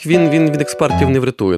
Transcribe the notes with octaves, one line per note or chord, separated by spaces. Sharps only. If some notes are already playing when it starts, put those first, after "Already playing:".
F#4 B4 D5
F2 E5 G#5